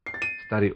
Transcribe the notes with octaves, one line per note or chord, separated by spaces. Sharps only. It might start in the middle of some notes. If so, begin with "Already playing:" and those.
C7
A6
D#7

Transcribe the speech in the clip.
starý